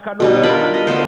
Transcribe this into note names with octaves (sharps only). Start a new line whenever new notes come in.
B2 G3 D#4
D4 F4 A#4 B5
D#5
D3 A#3 B3 C5